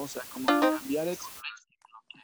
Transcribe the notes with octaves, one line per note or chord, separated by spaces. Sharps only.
D4 F4
C4 D#4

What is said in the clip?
O sea, como que cambiar el contexto